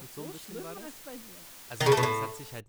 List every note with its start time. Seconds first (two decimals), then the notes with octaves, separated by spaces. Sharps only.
1.81 D#3
1.86 C#3
1.92 A3
1.97 B2
2.03 A2